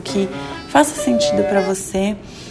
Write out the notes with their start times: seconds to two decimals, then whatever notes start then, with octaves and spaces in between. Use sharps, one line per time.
0.08 C3
0.32 C#3
0.51 E4
0.84 F#2
0.98 D5
1.22 D3
1.38 F#3
1.56 G#4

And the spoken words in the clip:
que faça sentido para você.